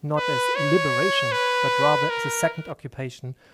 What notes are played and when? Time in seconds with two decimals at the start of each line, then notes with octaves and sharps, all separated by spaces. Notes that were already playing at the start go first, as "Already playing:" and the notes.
0.16 B4
0.55 C#5
1.32 B4
2.10 A#4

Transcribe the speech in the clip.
not as liberation, but rather as a second occupation